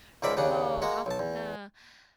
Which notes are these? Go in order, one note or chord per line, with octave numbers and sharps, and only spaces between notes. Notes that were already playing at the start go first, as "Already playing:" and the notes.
C#2 G#2 A#4 D5 E5 B5
D#2 C#3 D4 F#5
G#3 A#3 F#4
B1 A5
E2